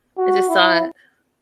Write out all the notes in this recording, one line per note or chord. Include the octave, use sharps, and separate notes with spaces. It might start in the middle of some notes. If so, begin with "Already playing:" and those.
F#4
E4